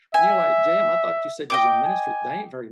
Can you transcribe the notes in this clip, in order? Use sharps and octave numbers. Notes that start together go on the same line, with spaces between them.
E5 G#5
D#5 G5 D6
G#5